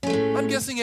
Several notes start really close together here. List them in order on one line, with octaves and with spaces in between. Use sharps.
C#4 A3 G#3 A2